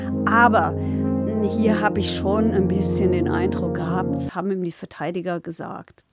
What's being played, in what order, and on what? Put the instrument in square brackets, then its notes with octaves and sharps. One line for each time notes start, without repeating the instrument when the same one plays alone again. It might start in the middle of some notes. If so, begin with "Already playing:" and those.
Already playing: [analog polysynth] F#2 G#3 C4
D#3
G#3
F#2
C4
D#3
F3
F2
A#3
C#3
F3
F2
A#3
C#3
C#4